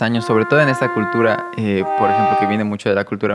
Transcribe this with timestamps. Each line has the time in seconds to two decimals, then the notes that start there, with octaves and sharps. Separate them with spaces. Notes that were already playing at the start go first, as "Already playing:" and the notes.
0.15 F4
1.80 D#4 G4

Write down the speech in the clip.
años, sobre todo en esta cultura, eh, por ejemplo, que viene mucho de la cultura